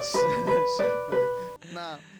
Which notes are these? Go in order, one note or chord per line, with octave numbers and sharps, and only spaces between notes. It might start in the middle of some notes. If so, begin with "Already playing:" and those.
Already playing: D5
B4
B4
B4 D5
B4